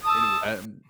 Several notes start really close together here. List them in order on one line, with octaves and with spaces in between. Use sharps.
D#6 A5 E6